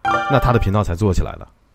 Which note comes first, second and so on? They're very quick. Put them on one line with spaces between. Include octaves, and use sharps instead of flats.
G5 F6 D6 D5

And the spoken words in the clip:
那他的频道才做起来的。